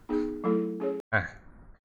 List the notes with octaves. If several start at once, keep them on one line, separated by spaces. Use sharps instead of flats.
B3 D#4 G#4
F#3 A3 E4 A4
C#4 G#4 C#5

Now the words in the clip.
อะ